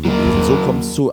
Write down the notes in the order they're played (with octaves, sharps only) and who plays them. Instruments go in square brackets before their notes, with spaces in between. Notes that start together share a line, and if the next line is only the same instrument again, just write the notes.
[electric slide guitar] F#3 A#3
[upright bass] D#2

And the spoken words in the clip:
gewesen. So kommt es zu